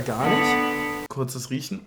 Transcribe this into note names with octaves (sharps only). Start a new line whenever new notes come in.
D3 B3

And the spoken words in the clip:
gar nicht. Kurzes Riechen.